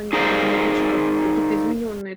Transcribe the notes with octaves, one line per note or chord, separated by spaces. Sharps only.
D#4 G#4 A#4 C5 D5 F5